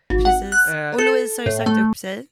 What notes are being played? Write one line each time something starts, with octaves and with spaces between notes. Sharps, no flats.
G#1
F#5
F#6
A4
A2
A3